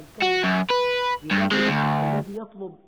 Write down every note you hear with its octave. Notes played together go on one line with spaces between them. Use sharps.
F#4
F#2
B4
G2
G#3 C4
D2